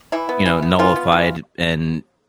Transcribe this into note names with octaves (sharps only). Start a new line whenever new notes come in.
E3 E4
B3
E3
B3
E3 F4
B3
E3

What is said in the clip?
you know, nullified and